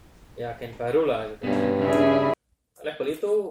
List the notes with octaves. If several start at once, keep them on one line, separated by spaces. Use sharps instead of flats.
G2 B2 C#4
C#3 C#4 D4 E4 G#4 E5